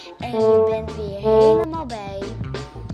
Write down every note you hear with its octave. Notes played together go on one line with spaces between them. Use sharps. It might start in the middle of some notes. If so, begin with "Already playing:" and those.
A3
A3